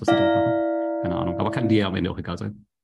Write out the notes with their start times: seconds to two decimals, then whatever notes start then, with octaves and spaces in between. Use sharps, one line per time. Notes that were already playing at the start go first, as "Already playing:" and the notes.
0.08 E4 D5 F5